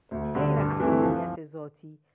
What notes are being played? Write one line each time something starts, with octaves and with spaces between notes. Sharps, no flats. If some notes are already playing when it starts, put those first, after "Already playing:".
D2
D3 G3
G2
E3 A3 C4 E4
F3